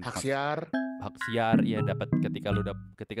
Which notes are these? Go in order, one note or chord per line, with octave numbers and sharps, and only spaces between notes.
C4 E5 G#5 G6 G#6
C6 F6 F#6 G#6 A#6 B6
D3 F#3 A3 A#3 C4 D4
A#2 D3 G#4 E6
D#3 E3 F#3 B3 D#4
A1 G#2 F#3 D#6 F#6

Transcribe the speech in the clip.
Hak siar. hak siar ya dapat ketika lu dap ketika